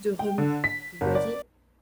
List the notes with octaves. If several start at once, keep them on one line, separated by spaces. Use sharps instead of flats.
G5
D3
B6
F#1
D5